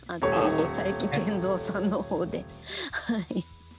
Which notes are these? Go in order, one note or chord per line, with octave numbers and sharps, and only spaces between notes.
D#1 A3 C#5